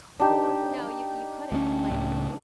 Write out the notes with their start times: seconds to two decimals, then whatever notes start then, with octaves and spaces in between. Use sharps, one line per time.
0.20 D4 D#4 G4
1.52 D2 A#3 C#4
1.90 C#2 A2 C#3